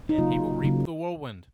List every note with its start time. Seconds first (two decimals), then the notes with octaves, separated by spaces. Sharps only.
0.09 D#4
0.18 C#3 F#3 A#3 F4
0.64 C#3 F#3 A#3